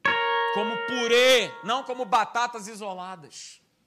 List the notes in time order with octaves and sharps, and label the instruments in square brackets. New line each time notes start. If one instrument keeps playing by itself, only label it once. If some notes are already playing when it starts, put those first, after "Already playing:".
[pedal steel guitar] A#4 C#5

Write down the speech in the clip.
Como purê, não como batatas isoladas,